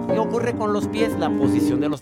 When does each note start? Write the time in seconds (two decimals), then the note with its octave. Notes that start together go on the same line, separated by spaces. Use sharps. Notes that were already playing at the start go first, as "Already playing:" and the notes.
Already playing: A#1 A#2
0.09 F3 C#5
0.24 A#1
0.38 A#2
0.53 G2
0.68 G#3
0.82 G2
0.97 D#3 C5
1.12 G2
1.27 G#3
1.43 G2
1.57 D#3